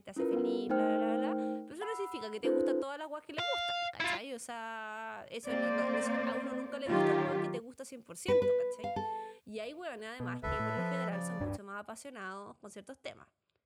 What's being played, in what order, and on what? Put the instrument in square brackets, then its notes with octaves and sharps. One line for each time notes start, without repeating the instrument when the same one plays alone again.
[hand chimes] C#4 E4 F4 A#4 B4
B3 A4 F#5
A3 D#4 A#4 C5 G5 F6
F#5 B5 E6
C#4 D#4 F4 A4 B4 C5
[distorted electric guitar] F5
E4 F4
[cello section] A#3 C4 C5 D5
D#3 F#3 F4 G4
[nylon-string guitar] B4
B4
F5
A4
[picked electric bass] B2
[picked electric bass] E1 C#2 [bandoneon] A4 B4 E5
[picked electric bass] A2
F3
[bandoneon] C#3 D5
[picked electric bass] D1 G2 D4